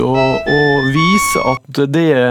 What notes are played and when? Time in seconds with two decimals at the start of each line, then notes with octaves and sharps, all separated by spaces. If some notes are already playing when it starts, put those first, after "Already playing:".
0.15 E5
0.48 A6
0.96 C#6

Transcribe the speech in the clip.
Å, å vise at det,